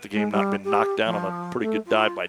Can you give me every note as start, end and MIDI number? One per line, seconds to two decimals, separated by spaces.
0.14 0.31 56
0.32 0.55 55
0.64 0.94 67
1.06 1.52 53
1.62 1.79 57
1.86 2.13 65